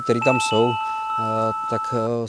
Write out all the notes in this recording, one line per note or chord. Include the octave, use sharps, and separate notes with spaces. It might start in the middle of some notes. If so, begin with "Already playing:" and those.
Already playing: E6
A5 E7
A5 F#7
E6
E6
E6
E6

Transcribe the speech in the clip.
které tam jsou, Eh, tak eh,